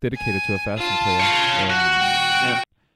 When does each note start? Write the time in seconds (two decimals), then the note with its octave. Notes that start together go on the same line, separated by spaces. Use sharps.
0.16 G#5
0.78 F4 A5
1.20 C#5 F5
1.70 F#4
2.00 G5